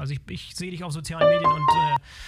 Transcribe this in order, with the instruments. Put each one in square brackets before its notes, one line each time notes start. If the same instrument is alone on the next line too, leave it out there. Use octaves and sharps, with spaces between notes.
[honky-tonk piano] D5
C6
A#5